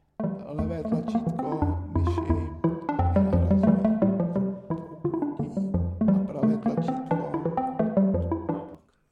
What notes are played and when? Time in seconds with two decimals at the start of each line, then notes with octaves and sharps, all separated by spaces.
0.20 A3
0.24 E3 G3
0.59 E2 A3
0.85 A3
0.92 E3 A#3
1.08 A3
1.15 A#3
1.27 E3
1.39 C4
1.52 E4
1.62 F2 D4
1.95 F2 E4
2.07 F4
2.18 E4
2.29 E2 E4
2.64 E3 E4
2.89 D4
2.99 F2 C4
3.16 G3
3.33 F2 F3
3.51 G3
3.63 A3
3.67 E3 G3
3.85 A3
4.02 A2 G3
4.20 F3
4.36 C3 G3
4.70 E3 E4
5.04 D3 F4
5.14 E4
5.22 D4
5.39 D3 A#3
5.57 G3
5.74 F2 F3
6.01 A3
6.08 E3 G3
6.43 C3 A3
6.66 A#3
6.77 E3
6.88 C4
7.11 E3 D4
7.34 E4
7.45 E3
7.57 C4
7.79 E3 A3
7.97 G3
8.14 F2 F3
8.32 E4
8.49 E3 D4